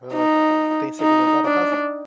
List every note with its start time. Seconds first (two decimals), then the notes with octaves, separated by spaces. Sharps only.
0.13 D#4
1.01 D#4
1.45 D4